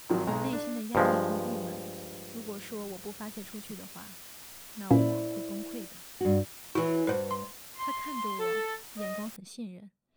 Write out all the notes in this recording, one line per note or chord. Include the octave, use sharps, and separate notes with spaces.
G#1 D#3 F3 F#3
B1 G#3 A#5
D4
G2 F3 G#3
A#2 A#3 C#4 E4 C5 D5
G2 F#4
E3 F#3 E4 F#4
G2 F#4 B4 C5
C6
C6
A4
D#5